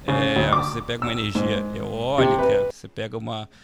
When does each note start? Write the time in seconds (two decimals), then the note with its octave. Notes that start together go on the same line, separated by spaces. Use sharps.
0.08 C#3
0.36 D2
0.53 D6
1.02 E6
1.35 G#2
2.18 C3
2.38 B4